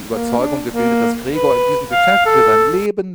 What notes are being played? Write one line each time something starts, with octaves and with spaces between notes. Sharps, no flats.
A#3
D4
A#3
B4
F5
A4